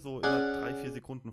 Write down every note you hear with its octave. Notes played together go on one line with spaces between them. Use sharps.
C#4 G#4 D5 F#5